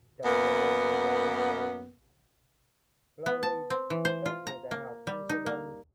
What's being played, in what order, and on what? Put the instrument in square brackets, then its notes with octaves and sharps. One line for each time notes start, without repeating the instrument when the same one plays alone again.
[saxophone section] F#2 A#3 B3
[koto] B3
A5
C4
E3
C5
F4
A#5
A#3
G3
D#4
A#3